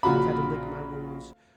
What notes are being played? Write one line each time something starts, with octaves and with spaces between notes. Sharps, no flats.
A#1 C#3 F4 F#4 A#5 B5